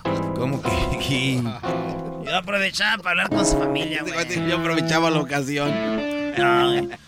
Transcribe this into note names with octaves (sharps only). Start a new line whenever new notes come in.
G#2 E3 G3 C4 E4 G#4
F#3 B3 C4 E4 F4
E3 F3 C4 F4 F#4
E5
C#3 D#4 E4
E3
A3 E4
D4
C#2 F4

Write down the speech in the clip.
¿Cómo que? que- Yo aprovechaba para hablar con su familia, Este güey. Yo aprovechaba la ocasión. No, güey.